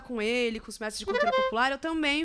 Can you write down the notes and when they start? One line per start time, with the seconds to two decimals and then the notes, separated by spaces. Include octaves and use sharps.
1.06 G4
1.13 B4
1.19 D5
1.25 F5
1.31 C5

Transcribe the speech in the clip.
com ele, com os mestres de cultura popular, eu também